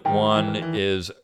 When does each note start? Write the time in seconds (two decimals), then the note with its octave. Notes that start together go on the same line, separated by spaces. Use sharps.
0.05 D#3 G3 G5
0.34 E3
0.48 B4
0.62 E3